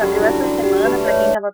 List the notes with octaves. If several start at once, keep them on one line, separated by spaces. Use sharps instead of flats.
F#2 D3 G3 G4
E4
F#4
G4
E3 A3 D4 B4
C#5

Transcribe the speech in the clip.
abriu essa semana para quem estava